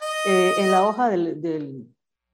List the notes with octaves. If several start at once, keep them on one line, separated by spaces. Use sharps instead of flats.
D#5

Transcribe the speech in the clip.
en la hoja del,